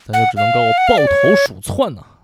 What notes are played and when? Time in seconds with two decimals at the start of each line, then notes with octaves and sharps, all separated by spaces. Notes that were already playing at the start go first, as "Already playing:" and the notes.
0.13 F#5
0.37 F5
0.78 F#5
0.87 F5
0.98 D5
1.07 C#5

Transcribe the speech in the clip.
咱就只能够抱头鼠窜呢